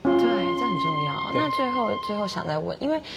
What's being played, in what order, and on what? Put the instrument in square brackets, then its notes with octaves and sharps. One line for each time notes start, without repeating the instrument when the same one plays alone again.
[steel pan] C#4 F4 [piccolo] C6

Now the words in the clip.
对，这很重要。那最后，最后想再问，因为